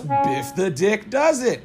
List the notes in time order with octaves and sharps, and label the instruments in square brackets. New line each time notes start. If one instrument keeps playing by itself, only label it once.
[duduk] C#4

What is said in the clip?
bro. Biff the Dick does it.